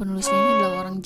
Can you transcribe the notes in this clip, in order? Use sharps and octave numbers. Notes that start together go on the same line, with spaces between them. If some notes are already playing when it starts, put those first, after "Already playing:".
C#4 C#5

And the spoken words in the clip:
penulisnya ini adalah orang